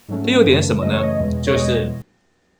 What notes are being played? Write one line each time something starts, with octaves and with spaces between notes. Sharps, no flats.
G#2 F#3 A3 C#4
F#2 C#3 E3 A3
F#2 C#3 E3 A3 D#5
C#5
D#5
E2 B2 G#3
C#5
E2 B2 G#3 D#5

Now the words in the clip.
第六点是什么呢？就是